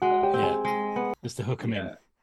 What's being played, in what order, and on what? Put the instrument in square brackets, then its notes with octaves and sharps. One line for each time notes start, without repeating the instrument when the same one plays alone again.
[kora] G#3 [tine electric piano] F#4 F#5
[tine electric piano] G4 G5
[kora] C4
[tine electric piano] G#4 G#5
[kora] G#3
B3